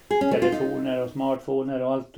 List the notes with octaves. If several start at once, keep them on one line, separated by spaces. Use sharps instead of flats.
G#4
C#4
A3
F4
D#4